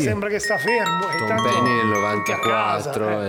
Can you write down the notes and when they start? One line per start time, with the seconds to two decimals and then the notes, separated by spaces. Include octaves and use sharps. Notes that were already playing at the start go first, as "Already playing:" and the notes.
0.43 A#6
0.68 A#5
0.86 E6
1.13 B6
1.38 C#6
1.52 C#6
1.66 A#6
1.95 C#7
2.26 D7
2.43 D#6